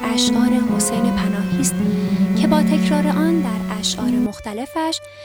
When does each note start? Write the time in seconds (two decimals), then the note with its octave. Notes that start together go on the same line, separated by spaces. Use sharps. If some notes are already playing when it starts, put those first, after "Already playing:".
Already playing: B3
0.27 A3
0.69 F3 G#3
0.96 G3
1.11 F#3
1.52 F3 F#3
1.80 G#3
2.08 G3
2.35 A3
4.01 B3